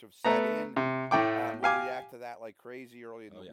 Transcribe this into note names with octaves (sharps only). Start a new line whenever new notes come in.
A3 B3 A#5
C3
A2 A3 G5 D6
G4 F5 G#5 D6